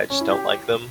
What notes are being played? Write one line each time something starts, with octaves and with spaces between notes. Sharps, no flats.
C#4
E4
G4